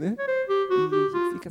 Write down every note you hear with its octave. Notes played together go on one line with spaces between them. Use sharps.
C#5
C5
G4
F#4
G4
F4